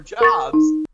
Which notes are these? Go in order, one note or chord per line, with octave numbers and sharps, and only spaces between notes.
A#4 C#6 A6
D#4